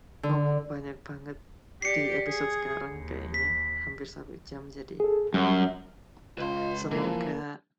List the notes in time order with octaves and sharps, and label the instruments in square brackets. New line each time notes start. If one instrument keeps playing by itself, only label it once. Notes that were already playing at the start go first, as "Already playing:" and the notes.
[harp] D3
[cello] G4 D5 [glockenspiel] C7 C#7
[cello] G#4
D#2
[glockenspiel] B6
[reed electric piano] G#4 A4
[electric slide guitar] F#2 [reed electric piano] G3
[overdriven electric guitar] C#2 [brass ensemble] F4 [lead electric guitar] B4 C6
[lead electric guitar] E3 [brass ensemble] F3 [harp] A#3 C7